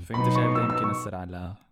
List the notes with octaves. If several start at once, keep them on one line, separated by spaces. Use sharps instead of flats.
B2 F#3 B3 D#4 B5
C#6
E6
E6
C#6